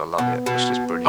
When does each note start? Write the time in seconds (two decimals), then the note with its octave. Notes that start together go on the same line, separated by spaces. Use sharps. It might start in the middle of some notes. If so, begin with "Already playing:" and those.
0.18 B2 B3
0.46 B2